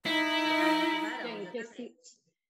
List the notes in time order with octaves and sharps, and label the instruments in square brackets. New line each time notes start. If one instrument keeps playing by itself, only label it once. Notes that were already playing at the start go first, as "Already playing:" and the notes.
[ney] D#4 [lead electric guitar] E4